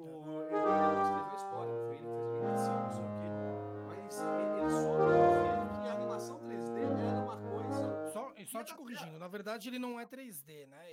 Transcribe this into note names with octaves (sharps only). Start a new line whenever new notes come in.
D#3
G#4
G2 G4
G3
A#2
A#2
G#3 C4
G#2
C#3
G#3
D#3 C4
D#2 D#4
G4
G2 F4
G#3
A#2
A#2
G#2 C#4
C4
A#3
C4
G#2
A#3
C4
D#3 C#4